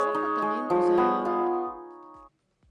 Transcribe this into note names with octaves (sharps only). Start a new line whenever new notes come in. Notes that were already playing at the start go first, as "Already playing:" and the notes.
Already playing: G#3 C#5
D#4
G#3
F3
B3
F4